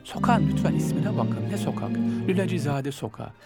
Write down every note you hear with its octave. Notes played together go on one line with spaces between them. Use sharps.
D#2 D3 G3 C4 B5
C3 D#3 F#3 A3 C4 A#5
A#2 F#3 A3 D4
A2 F3 G#3 G#5
A2 F#3 A#3
A#2 F#3 A3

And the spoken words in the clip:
Sokağın lütfen ismine bakın. Ne sokak? Lülecizade sokağı